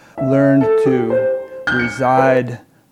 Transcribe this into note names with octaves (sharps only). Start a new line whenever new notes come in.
E5
A4
G4
C5
G6
C#7
B4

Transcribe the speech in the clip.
learned to reside